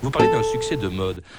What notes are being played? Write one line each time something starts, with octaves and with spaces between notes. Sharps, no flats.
A4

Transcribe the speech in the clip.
Vous parlez d'un succès de mode.